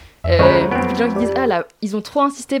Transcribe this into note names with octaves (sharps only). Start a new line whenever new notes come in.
F2 E5
D2 G#3 C#4 C5 C#5 A#5 B5 C#6
F2 B3 C4 D7
G4 D5